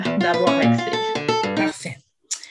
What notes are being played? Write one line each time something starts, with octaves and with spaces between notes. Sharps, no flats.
E2
F4
B4
C#4
A#2
F4
A4
D3
A4
G2
D#4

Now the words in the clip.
d'avoir accès. Parfait.